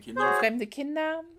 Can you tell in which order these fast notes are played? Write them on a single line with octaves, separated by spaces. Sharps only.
C5 G#4 C#5 F#4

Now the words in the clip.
Kinder? Fremde Kinder.